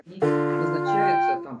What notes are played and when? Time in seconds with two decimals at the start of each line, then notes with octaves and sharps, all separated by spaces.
0.22 D3 F4
0.87 G5